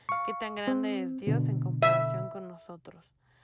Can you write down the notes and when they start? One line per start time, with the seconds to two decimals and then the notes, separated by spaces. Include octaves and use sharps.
0.09 F5 C#6
0.68 C4
1.27 B2 D3
1.83 E5